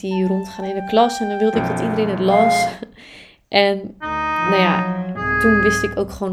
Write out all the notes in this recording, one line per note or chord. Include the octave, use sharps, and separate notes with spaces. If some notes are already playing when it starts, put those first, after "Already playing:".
A5
G5
B1 F#2 F3
G#3 F5
D2 D#4
F3 F#3
C2 G#2 G#4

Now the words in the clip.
die rondgaan in de klas en dan wilde ik dat iedereen het las. En nou ja, toen wist ik ook gewoon